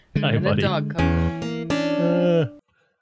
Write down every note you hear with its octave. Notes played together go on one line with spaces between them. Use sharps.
D3 G#3
E2 E3 C#4
A#3
C#4 D4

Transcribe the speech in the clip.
Hi, and buddy. a dog comes in. Uh,